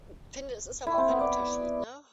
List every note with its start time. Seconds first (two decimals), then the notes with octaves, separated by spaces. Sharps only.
0.87 E4
0.98 C4
1.09 B3
1.20 D5